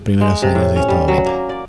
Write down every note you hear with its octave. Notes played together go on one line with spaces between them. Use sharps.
G#3
C3
A2
C#4
G3
F#3
A#3
D5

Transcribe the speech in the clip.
primeros años de Estado Beta.